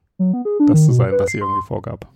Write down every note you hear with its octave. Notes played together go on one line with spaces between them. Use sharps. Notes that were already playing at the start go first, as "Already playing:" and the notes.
F#3
B3
G#4
D4
D#3
B2
B4
C7
C6